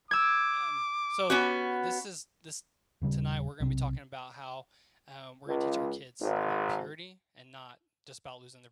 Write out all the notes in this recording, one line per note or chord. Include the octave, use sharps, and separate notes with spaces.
D6 E6 G#6
B3 C#4 F#4
D#1 C#3 G3
B1 C3 C4
C#2
G#1